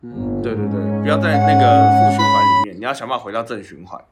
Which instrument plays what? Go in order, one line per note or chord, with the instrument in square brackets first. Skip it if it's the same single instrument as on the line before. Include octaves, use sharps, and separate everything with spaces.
[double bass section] G1
G#2 C#4
[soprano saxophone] F#5
B5